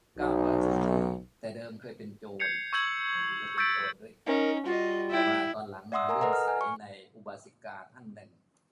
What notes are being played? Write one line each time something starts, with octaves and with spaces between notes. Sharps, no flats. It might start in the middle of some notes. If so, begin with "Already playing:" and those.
B1
G6 G#6 C7 C#7 F7
C#6 E6 G6 G#6 F#7
C#6 E6 G6 A6 B6 D7
C#4 D#4 A#4
G3 F4 F#4 D#5
E4 G5
D5 E5 F#5 C6 D#6 E6
A#4 G#5 A#5 D#6
A4 B4 D#5 F#5 A#5
F6
G#5
C#6